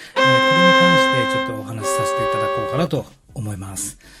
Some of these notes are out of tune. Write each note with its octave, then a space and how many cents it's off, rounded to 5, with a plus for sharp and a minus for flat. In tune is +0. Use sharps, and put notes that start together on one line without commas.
C4 +0 C5 +20
G4 +0 C#5 +0